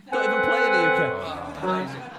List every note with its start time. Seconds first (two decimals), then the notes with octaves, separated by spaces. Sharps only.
0.12 C4 A4 B4 F#5 G#5
1.62 F#3